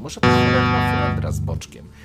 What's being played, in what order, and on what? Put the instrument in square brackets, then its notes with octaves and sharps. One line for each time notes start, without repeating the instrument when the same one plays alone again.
[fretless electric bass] D2 G2 F3 [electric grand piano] B2